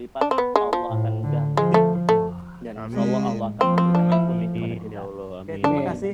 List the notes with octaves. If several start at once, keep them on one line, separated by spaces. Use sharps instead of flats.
D4
C4
B3
G#3
F3
A2
D3
F3 G#3
A3
A3
G#3
F3 C4
C4
D4
E4
D4